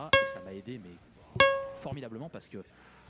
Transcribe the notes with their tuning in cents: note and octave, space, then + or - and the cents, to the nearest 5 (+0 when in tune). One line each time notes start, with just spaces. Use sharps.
C#5 -35
C#5 -25